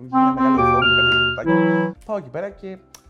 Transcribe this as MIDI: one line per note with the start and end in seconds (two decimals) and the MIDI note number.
0.13 0.30 60
0.37 0.56 60
0.57 0.82 39
0.57 0.82 47
0.57 0.82 79
0.57 0.82 86
0.82 1.34 39
0.82 1.34 47
0.82 1.34 89
1.45 1.87 52
1.45 1.87 54
1.45 1.87 64